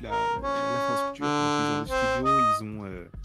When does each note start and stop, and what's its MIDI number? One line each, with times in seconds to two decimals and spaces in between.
0.10 0.35 70
0.42 1.10 61
1.21 1.79 50
1.89 2.18 60
2.25 2.53 75